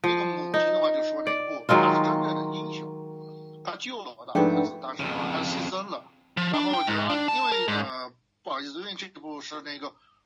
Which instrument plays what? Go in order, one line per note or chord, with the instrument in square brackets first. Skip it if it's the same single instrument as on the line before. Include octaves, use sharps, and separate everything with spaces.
[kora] F3
D#4
D5
D#3 F#3 G#3 F4
[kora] G#2 A3 [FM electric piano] F3 F#5 G5 [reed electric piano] D4 B4
[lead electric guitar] F2 C#3
[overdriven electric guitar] F3
D4
G5
G#2
D4
A5
A#4
G#2